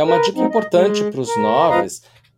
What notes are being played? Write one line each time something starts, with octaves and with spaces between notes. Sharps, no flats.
A#4 B4
F#3 C4 D#4
D#5
G#3
A#4
F2 F3 B4 D#5 F5 A#5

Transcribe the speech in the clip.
é uma dica importante para os noves